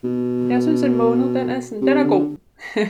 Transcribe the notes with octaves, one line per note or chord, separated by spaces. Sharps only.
B2
C3
D3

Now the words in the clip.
jeg synes en måned, den er, sådan, den er god.